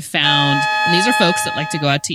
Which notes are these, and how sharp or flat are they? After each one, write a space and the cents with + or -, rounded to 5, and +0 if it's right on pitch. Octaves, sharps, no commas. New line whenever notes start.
D#5 +20 G#5 +45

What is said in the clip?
found, and these are folks that like to go out to